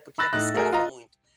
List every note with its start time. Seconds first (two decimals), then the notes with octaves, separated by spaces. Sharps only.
0.18 B5 E6 F#6 A6 A#6
0.33 A2 D#4 F#6
0.54 A3 F#4 G#4 A#4
0.72 F4 D#5 A#5